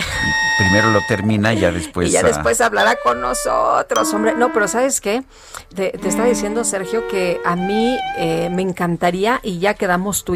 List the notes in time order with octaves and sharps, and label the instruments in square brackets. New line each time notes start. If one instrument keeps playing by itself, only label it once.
[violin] A5 A#6
[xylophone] C#5 [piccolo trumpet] D5
[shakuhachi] D#4 [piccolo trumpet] E4 [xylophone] C#6
[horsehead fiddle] G#3 D4
F#4 A#4
G5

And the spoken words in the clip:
y primero lo termina y ya después. y ya ah, después hablará con nosotros, hombre. No, pero ¿sabes qué? Te, te está diciendo, Sergio, que a mí eh, me encantaría, y ya quedamos tú